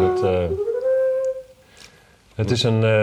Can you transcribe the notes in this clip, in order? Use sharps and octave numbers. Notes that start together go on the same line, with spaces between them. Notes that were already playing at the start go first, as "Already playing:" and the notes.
Already playing: F#4
G4
G#4
A#4
B4
C5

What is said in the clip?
vind het, het is een...